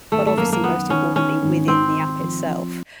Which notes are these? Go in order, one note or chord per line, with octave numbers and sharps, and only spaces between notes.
G#1 A3
A3
F#2 A#3
A#3
D#3 B3
D#3 C#4
D#3 C#4
G#1
G#1 C4
G#1
F3
F3